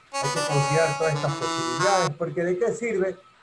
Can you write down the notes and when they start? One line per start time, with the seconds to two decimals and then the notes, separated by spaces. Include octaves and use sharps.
0.14 C#4
0.23 B3
0.36 D4
0.49 C#4
1.01 C#4
1.15 D3
1.27 E3
1.41 E3
1.80 F#3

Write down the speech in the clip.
hay que considerar todas estas posibilidades, porque ¿de qué sirve